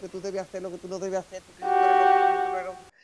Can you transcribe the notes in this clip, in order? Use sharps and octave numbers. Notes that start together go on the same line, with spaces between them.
F#4 G4